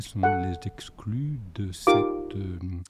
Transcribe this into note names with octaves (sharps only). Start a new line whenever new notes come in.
A4 F#5
D#4 F4 G4 A#4 F5 D6